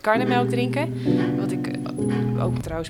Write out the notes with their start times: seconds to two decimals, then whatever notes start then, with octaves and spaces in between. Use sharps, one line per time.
0.14 B2 G#3 C4 D#4 G4
1.06 C#3 F#3 B3 D4 F4
1.98 B2 G#3 C#4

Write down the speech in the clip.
karnemelk drinken. Wat ik eh, ook trouwens